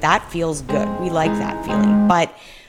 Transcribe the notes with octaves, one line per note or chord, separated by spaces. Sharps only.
G#3 C4
E3 G#3 D#4
G#3 C4 D#4 G#4